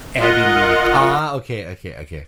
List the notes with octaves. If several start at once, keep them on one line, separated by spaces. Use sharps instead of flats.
F4 A#4 D#5 F#5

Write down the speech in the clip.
Airbnb ไงอ๋อโอเคโอเคโอเค